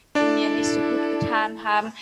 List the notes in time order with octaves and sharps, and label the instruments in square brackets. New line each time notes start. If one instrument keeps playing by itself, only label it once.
[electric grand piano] D4 D5 [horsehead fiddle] E4 A4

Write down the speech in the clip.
die mir nicht so gut getan haben.